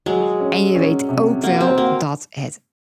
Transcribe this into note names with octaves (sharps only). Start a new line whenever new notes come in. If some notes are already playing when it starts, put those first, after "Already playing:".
F#3 G#3
C#4
C#4
C3
A#3 F#4
C4
A#3 F#4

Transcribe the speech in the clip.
En je weet ook wel dat het